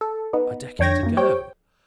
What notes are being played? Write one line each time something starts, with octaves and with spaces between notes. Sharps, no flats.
A4
B3 D#4
F2 D4 C#5 G5 G#6 A#6
F#2 A#3
G4 C5 C#5 G5